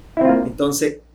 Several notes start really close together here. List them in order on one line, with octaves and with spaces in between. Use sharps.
E4 C4 F4 A#3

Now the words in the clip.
Entonces,